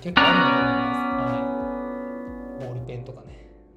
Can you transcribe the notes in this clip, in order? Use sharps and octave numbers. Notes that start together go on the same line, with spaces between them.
B3 C#4 D5 A#5 F#6